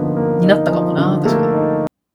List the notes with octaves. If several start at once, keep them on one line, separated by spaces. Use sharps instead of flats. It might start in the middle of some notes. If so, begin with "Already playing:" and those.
Already playing: D3 F3 A#3 B3 D#4 A#4 B4
A#3
D#4
F3
D3
A3 A#3 A4
D#4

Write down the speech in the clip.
になったかもな、確かに。